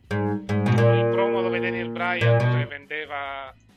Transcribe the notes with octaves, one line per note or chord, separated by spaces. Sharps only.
G#2
G#2
B2
A#2
A#2
B2